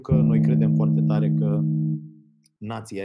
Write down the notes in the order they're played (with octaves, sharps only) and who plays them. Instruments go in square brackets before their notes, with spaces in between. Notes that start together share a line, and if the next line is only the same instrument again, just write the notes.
[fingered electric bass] D#3 A3